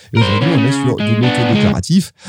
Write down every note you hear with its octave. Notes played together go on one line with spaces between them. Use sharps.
A#4 C5
E3 C#4
C#3
G#3
B3 D4
C#2 G#3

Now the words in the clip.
Et aujourd'hui, on est sur de l'autodéclaratif.